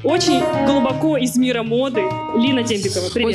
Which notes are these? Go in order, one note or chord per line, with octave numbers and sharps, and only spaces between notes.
F4
F4
D#4
C#4
D#4
D#4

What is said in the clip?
Очень глубоко из мира моды. Лина Дембикова, привет.